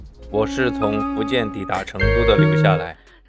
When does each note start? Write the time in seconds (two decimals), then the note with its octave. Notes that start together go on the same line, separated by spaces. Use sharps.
0.32 C#4
0.82 D#6
2.00 G#1 A#4 C#5 G6 C7
2.38 D#3 F6